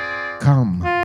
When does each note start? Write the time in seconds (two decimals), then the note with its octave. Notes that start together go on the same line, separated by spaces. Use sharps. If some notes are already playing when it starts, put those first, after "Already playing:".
Already playing: C4 F4 G#4 D5
0.84 F4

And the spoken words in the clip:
kam